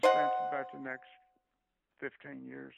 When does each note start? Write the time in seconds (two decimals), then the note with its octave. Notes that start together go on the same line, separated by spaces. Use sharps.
0.03 C5 D#5 F#5